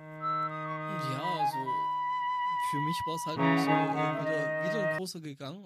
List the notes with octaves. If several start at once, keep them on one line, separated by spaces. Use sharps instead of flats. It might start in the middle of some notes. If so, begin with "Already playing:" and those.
Already playing: D#3
E6
D#6
C#6
D#6
B5
G#5
A#5
B5
C#3 E3 A#5
F#5
D#3 G#5
G#5
D#3 F#5
E5
D#3 D#5